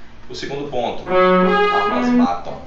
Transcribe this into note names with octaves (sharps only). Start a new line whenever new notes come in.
F#3
G#4
B3